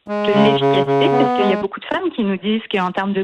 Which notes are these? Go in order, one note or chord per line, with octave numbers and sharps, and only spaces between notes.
G#3
C#3
C#3
C#3
B3
G#3